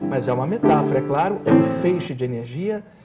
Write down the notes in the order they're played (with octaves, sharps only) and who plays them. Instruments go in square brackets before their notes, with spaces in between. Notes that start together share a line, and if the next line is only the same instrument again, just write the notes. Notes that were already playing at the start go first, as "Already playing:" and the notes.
Already playing: [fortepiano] G2 D3 C4 E4 G4
D3 A3 E4 G4
A2 E3 C4